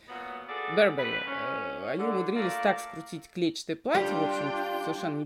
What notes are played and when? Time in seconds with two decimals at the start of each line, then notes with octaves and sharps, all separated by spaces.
0.08 A#2 F#3 B3
0.48 F#4 G#4 A4 B4 D5
0.98 F2 B4
1.26 C#4
1.98 D3
2.35 A3 A#3 F4 A#4 D5
3.95 G3 D4 F4 G5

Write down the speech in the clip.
Бербери. Они умудрились так скрутить клетчатое платье, в общем, совершенно не